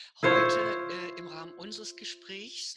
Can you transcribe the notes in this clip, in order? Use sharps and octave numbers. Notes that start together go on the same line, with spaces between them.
E4 F4 C5 C#5